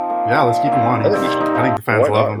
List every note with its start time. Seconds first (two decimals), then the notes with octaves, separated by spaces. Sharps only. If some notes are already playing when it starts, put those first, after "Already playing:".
Already playing: F3 C4 D#4 F4
0.10 A#3
0.30 A#2 F3
0.66 A#3
0.72 C3 D#3 G3 C4
1.13 C3 D#3 G3 C4
1.26 C4
1.41 D#4
1.55 C3 F3 D#4